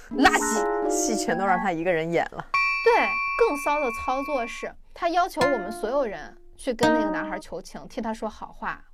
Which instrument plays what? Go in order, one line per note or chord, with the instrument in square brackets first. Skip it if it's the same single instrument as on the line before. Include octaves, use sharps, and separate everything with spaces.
[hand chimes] A#3 D4 G#4
A5 A#5 C6 E6 F#6 A#6
E4 F4 G#4 D5 F5 G#5
D#4 E4 F#4 D5 F5
A#3 G5 G#6
G#5 A5 C#6 G#6 B6
[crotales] C#6 D7
[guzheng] F4
D#4